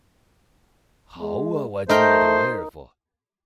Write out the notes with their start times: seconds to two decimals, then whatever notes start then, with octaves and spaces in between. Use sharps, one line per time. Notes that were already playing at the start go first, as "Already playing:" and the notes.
1.21 G#3
1.89 A3 D#4 A#4 C5 G5